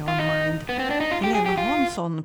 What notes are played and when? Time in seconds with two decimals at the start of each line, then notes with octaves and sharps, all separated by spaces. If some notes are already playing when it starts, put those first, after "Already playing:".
0.08 F4
0.19 D#4
0.69 B3
0.79 C4
0.90 D4
1.00 D#4
1.11 F4
1.24 G4
1.34 G#4
1.46 G4
1.57 F4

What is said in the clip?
your mind Helena Hansson,